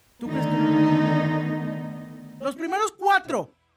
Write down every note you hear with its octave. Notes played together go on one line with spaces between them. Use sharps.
D3 D#3 A3 B3 D#4